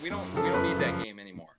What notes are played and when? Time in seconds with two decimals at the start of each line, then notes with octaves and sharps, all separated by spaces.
0.10 F#2
0.33 C#3 F3 A4
0.45 A#4
0.54 F#2 B4
0.77 C#3 F3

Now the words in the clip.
We don't. We don't need that game anymore.